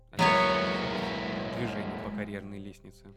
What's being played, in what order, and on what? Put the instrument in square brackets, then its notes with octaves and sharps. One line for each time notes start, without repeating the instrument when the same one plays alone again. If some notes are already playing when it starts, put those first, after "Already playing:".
[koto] F#3 B3 C#5 [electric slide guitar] G#3 A#3 E4